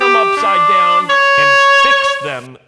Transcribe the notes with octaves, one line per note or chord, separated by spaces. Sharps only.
G4
D4
C#5